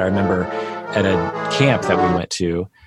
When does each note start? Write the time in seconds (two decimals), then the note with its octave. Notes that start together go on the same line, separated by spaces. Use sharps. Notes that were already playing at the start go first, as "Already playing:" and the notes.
Already playing: A2 F3 G#3
0.13 A#4
0.21 A4
0.29 A#4
0.37 A2 F3 G#3 A4
0.85 A2 E3 G#3 A#4
1.08 A4
1.32 A2 E3 G#3 G#4
1.80 D3 F#3 G4
1.97 F#4